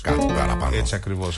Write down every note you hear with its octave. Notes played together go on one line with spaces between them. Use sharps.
D3
C#4
F3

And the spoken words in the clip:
κάτι παραπάνω. Έτσι ακριβώς.